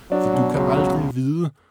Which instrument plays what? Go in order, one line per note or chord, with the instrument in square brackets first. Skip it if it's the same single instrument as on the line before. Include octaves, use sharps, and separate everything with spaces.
[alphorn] F#3 [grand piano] D4
[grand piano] B2
[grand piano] C#2 [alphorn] F#3
[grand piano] C#2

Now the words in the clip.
For du kan aldrig vide,